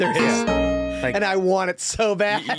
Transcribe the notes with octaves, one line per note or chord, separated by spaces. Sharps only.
A5 A#5 G6
A#3 F4 G#4
B1 C#4 A4 D#5